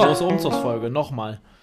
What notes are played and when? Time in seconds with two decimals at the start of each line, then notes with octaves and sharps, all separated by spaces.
0.03 F4 F#4 C#5
0.30 E3
0.51 A#3 C#4